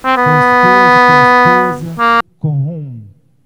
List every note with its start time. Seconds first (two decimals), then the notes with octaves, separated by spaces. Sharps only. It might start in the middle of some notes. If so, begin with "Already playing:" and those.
0.05 C4
0.17 B3
2.00 A#3